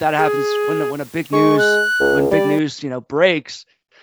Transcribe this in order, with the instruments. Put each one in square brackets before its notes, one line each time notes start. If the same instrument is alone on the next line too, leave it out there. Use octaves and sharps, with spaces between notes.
[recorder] G#4
[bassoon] G#3 [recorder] C#6
[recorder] F#6
[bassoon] C#2
[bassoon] G3 [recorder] D5